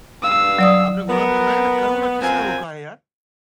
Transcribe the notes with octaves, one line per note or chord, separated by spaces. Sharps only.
G2 F5 E6
F#3 D5 D#6
B3 A#4
F#2 F3 C4 G#5